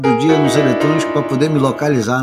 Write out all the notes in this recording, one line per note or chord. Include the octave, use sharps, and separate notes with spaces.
G#4 A#4
E4 F#4
D#4
D4 E4
D#4 F4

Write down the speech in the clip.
do dia nos eletrônicos para poder me localizar